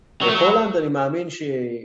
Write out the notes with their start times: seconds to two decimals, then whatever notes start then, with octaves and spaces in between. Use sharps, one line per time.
0.22 F#3
0.28 A3
0.34 F#3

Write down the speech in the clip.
אה, הולנד, אני מאמין ש...